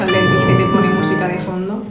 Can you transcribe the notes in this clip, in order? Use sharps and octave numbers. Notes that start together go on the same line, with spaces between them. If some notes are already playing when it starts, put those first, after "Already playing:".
Already playing: C#4
G#2 D5
C#4
C#4
G#3
D#3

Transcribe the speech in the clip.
al dentista y te pone música de fondo.